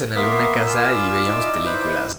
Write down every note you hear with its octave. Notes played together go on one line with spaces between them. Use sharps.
A#3 B3 A#4 E5 F5 C6
F4 D5 G#5 B5 D6 E6 F6
D#4 E4 D#5
B4 C5